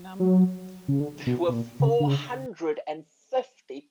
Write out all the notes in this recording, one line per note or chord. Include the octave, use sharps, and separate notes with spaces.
F#3
C#3
D3
B2
B2
A#2
C#3
D3
C#3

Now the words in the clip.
nam, there were 450